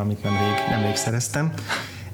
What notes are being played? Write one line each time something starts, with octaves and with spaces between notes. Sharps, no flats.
C#4 E4 G4 C#6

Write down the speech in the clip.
amit nemrég, nemrég szereztem.